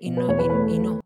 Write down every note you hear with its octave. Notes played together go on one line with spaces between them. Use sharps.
B2
B4
E2 C#5
B4
A3 B4